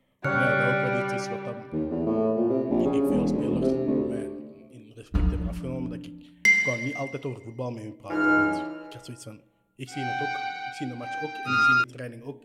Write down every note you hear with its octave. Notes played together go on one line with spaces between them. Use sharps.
C#3 G3 C#5 F6 F#6 C#7
D#2
E2
A2
A#2
C3
A#1
C#3
E1
D2
E1
C3
D2
F3 D4
C7
C#2 E3 D#4 F6
F#5 G5
G5
D#6 F6